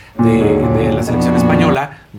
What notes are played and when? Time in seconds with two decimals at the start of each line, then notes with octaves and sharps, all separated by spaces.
0.18 D#2 A#2 D3 F#3
0.41 G#2
0.63 A#2
0.85 A#2
1.07 B1 F2 B2 F3 B3 D4 F#4
1.37 A#2